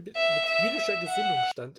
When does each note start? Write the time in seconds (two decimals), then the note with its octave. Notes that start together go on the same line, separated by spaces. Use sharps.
0.17 E5
0.46 E5
0.77 E5
1.09 F#5